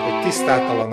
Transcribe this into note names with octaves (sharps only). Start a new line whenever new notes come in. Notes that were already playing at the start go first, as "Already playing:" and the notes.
Already playing: A3 E4 G4
C4 F#4 C5